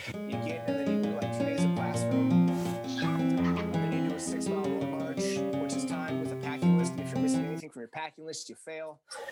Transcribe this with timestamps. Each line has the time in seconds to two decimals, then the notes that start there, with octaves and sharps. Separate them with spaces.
0.14 G#3
0.32 A#2
0.49 A#2
0.68 C#4
0.86 G#3
1.03 A#2
1.22 A#2
1.40 C#4
1.58 F3
1.76 A#2
1.94 A#2
2.11 C4
2.30 F3
2.48 A#2
2.65 A#2
2.84 C4
3.02 E3
3.19 C4
3.37 F2
3.56 G#3
3.74 E3
3.92 C4
4.10 F2
4.27 G#3
4.46 G3
4.64 C#3
4.81 C#3
5.00 C4
5.17 G3
5.36 C#3
5.53 C#3
5.72 C4
5.90 F3
6.08 C3
6.25 C3
6.43 C4
6.62 F3
6.79 C3
6.98 C3
7.16 C4
7.34 E3